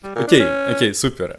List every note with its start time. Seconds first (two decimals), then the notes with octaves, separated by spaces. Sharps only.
0.04 G3
0.15 A#2
0.27 D4
0.39 C#4